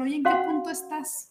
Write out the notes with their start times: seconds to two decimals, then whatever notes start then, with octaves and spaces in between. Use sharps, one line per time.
0.25 C#4 F#4 F5 F#5 C6